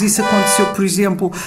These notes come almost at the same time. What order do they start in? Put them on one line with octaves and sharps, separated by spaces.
G5 B4 D5